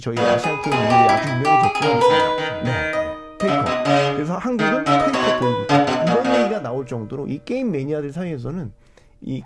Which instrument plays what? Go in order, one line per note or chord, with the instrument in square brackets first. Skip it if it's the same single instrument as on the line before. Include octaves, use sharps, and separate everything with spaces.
[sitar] A#2 [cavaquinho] B4
[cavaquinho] G#4
A#4
[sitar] B2 [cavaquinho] G#4
[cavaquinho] G4
E4
D#4
E4
G4
G#4
G#4
[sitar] C#3 [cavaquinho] A#4
[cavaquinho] B4
[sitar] D#3
[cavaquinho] B4
[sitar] D#3
D#3
[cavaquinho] D#5
D#5
[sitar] C#3 [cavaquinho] E5
[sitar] B2 [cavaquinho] D#5
[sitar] C#3 [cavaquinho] D#5
[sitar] D#3
[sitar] C#3 [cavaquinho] E5
[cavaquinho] D#5
[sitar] B2 [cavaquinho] C#5
[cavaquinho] B4
[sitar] C#3
B2
A#2
A#2